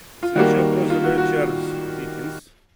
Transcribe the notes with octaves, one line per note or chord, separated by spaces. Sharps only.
F4
D#3 G3 A#3 F#4
F4
F#4
F#4